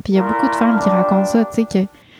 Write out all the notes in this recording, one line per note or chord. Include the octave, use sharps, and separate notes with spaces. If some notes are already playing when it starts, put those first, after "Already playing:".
A#2 A3 E4 A#4
A#2 G3 D4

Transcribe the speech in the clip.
Puis il y a beaucoup de femmes qui racontent ça, tu sais, que